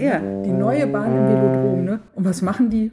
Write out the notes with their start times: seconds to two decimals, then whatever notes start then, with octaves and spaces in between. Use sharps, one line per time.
0.19 G2
0.48 C3
0.77 C#3
1.05 C3